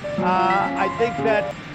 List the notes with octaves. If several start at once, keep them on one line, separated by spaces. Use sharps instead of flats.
D5
F#3
F4
B6
C#4
C6
F5
C#3
D5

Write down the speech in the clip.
Uh, I think that